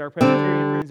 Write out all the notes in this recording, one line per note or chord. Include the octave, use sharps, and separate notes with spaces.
D3 G3 C4